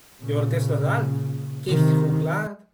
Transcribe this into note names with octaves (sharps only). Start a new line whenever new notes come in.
A#2 C#3
C3 D#3